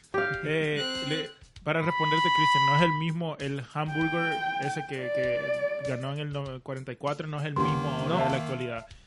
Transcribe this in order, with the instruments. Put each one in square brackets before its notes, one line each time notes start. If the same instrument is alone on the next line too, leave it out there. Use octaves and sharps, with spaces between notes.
[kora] G4 F5
[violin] C4 F#6
[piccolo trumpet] B5
[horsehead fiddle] G5
D5
[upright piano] E2 G3 C#4 [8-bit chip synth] D#3 A#3 [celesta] C6
[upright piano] E5 F5 A5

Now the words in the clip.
Eh, le- para responderte, Cristian, no es el mismo, el hamburger ese que, que ganó en el no- 44, no es el mismo ahora No. de la actualidad.